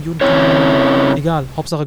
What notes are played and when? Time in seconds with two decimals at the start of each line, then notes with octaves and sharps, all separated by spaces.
0.21 C#3 C4 C#4 E4 C#5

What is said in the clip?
Judentum, egal, Hauptsache